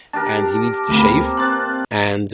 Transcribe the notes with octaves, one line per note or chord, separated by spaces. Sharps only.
D4 G4 A#4 A5
D2 C3 A3 A#3 B5
C4 F#6 A6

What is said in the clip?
and he needs to shave. And